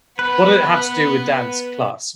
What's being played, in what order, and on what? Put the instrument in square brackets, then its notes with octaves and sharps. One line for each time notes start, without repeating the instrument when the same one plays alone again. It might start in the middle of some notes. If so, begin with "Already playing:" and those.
[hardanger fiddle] B3 [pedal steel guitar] B4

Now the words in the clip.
what did it have to do with Dan's class?